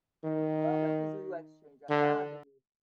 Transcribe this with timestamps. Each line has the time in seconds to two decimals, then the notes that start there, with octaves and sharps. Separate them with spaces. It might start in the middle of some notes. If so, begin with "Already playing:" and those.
0.24 D#3
1.90 D3